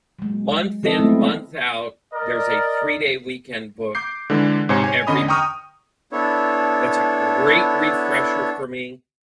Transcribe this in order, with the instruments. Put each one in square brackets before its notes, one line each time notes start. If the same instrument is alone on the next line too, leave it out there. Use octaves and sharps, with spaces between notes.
[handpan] F#3 G#3
F3 C4 A4 D#5
F#3 G#3 A3 B3 C4 E4
[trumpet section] A#4 D5 D#5
[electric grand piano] D6 G6 C7
D3 E3 G#3 D4
G#2 C3 C5 C#5 G#5 C#7
C#5 G#5
E2 D3 C#4 D#5 B5 D#6
G5 A#5 C#6 D#6 F6
[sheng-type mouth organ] B3 D4 E4 A4 C#5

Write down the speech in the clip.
month in, month out, there's a three day weekend booked every month. That's a great refresher for me.